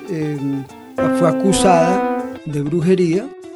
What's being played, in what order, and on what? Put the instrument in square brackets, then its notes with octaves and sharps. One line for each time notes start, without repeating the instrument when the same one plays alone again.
[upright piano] C4
[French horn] B3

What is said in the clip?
Eh, fue acusada de brujería.